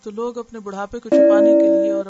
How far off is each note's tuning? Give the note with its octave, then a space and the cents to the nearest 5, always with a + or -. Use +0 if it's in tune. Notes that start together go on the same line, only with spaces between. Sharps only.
C#4 -20 E4 +0 D5 +0